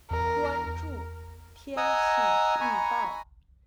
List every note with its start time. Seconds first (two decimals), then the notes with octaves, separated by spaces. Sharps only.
0.11 E2 A#4
1.77 D#5 F#5 G#5 A#5 D#6 E6
2.61 G#5 A#5 B5 C#6